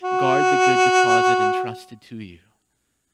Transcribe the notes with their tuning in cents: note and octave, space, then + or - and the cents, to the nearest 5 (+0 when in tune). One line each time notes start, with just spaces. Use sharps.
F#4 -5